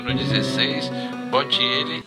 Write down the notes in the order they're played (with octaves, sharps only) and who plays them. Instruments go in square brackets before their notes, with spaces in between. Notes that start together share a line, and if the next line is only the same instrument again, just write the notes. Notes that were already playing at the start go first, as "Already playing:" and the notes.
Already playing: [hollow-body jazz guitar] B3
[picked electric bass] C3 [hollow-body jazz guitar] F#3
[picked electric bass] C#3
[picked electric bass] C3 [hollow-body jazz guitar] E4
[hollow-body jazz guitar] F#3
B3
B3
B3
B2
G3
B2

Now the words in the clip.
no 16, bote ele